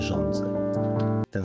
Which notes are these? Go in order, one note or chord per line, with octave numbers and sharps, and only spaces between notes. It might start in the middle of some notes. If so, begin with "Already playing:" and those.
Already playing: A2 D4 G4
G3
D4
D4
A2
A2